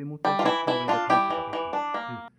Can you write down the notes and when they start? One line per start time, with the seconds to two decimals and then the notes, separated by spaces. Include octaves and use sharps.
0.25 G3
0.39 F4
0.45 E3 E4
0.67 E3 E4
0.88 D4 F4
1.10 G3 E4 G4
1.30 E3
1.53 E3
1.73 D4
1.94 A#3